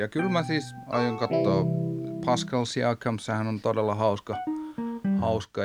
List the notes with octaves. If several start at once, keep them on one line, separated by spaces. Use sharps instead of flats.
B2 G5
F#4 A4 C#6 E6
C3 E3 G3 E4
F#5
D#4
A#3
G3
F#2